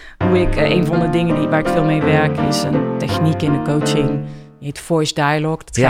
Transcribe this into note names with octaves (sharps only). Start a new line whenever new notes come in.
G2 F3 C4 D#4
D3 A3 D#4
A#2 F3 C4 F4
A#2 G3 C4 D#4
D#3 G3 C4 F4
F2 D3 A3 C4
D#3 G3 A#3 D4
C3 F3 A3
G2 F3 C4 F4
D#3 A#3 F4
D3 A3 C4 D#4